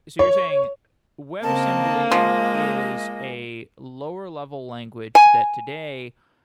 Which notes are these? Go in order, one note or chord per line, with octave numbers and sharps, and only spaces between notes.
C#5
C#3 A#3 C4 A#4 D#5 A5
F3 G#3 D#5 G#5
G#5